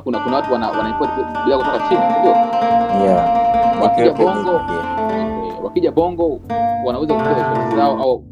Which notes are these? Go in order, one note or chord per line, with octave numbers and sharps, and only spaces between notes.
D4
D#4
D#4
D#4
D4
D#4
D4
D4 D#4
D4
A#3 C4
A#3
A#3
C4
A#3
C4
A#3
C4
A#3
C4
A#3
C4
A#3
C4
A#3
C4
A#3
C4
A#3
C4
D4
D4
D4
C4
A3
G3 A3
A#3
A3
C3
D3
C3
A#2
A2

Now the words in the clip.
kuna kuna watu wana, wana import bidhaa kutoka china si ndio? Yeah. Wakija bongo pia. Eh, wakija bongo wanaweza kupitia website zao au